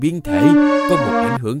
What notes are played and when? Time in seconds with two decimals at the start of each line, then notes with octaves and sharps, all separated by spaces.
0.24 D4
0.54 C#5
0.96 A#3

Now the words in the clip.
biến thể có một ảnh hưởng